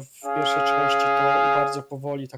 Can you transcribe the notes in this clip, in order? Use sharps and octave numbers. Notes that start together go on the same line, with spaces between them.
C#4 G#4 F5